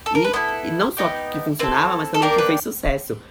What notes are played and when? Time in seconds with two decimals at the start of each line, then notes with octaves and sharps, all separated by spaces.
0.06 A4
0.15 A#4
0.24 B4
0.33 B3 E4 A4 C5
0.97 B3 D#4 G4
1.59 C4 E4 A4 B4
2.14 A4
2.22 A#3 D4 G4 A#4
2.38 B4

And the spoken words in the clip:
E, e não só que funcionava, mas também que fez sucesso.